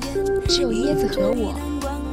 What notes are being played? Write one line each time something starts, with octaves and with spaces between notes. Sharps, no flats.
G4
F4
F4
G4
C5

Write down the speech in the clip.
只有椰子和我。”